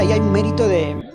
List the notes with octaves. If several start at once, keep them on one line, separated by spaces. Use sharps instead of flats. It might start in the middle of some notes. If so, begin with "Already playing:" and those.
Already playing: F#2 D3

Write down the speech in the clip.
ahí hay un mérito de,